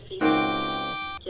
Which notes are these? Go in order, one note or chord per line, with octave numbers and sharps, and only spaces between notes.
C#2 C4 D#4 F#4 A#4 G5 D6